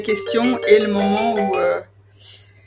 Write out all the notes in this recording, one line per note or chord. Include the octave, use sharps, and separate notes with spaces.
G4 C7
A#4 D5
G4 C#7
A#4 D5
G#4
B4 E5 G5
G#4 D7
B4 E5 G5
G#4 D#7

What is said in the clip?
question et le moment où, euh,